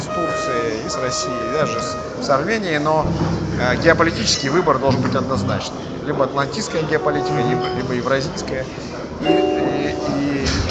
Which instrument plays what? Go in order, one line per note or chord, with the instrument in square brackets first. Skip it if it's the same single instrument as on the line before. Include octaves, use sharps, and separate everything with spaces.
[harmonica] D#5
D#5
[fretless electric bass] C#2 G#2 E3 F3
G#2 B2 F#3 C4
G2 C3
[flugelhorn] F#4
[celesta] D#4 F#4 G4 D5 F#5 F7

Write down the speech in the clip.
с Турцией, и с Россией, и даже с, с Арменией, но э, геополитический выбор должен быть однозначным. Либо атлантическая геополитика, либо, либо евразийская и, и, и